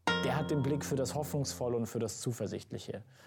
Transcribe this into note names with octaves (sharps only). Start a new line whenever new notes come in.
F2 A#4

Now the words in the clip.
der hat den Blick für das Hoffnungsvolle und für das Zuversichtliche.